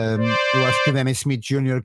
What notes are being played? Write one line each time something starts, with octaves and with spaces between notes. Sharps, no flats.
C5 D5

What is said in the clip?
eu acho que o Danny Smith Jr.